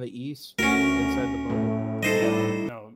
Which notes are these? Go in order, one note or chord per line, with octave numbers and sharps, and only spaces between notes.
D2 A3 C#4 F#4 A#4
A2 A3
G3 D#4 A4 C5 D#5
E4 D5